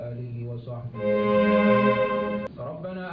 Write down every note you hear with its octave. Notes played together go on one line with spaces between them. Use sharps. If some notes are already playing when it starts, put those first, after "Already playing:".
G#3 C5